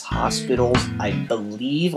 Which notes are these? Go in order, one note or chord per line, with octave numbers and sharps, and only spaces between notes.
A1
D#3 A3
D#1
F2 A2 B3
C#3 F#3 G#3 B3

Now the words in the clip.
hospitals. I believe,